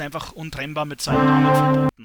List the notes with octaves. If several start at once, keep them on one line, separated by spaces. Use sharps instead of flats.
D3 C4